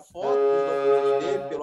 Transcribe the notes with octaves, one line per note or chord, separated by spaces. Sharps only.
C#3 G#4